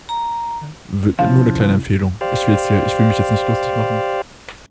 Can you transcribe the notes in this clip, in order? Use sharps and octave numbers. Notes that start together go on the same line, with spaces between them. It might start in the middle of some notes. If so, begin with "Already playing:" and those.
A#5
C3 F3 C#4 E4 F5
G4 C5 D5 F5